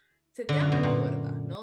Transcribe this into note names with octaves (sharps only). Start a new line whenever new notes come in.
D3
F#2
B2
A#2